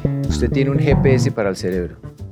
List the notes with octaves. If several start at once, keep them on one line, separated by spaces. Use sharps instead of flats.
C#3
D2
D3
D#3
G1 C#3 F3 F#3
A#2 C#3 E3